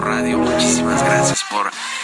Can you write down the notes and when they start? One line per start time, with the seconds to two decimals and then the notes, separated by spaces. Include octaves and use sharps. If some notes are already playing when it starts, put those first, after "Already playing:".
Already playing: E2 B2 G#3
0.31 E2 B2 G#3
0.93 C#3 F3 G#3 C#4